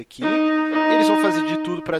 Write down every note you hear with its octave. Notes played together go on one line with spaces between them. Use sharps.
D#4
D#4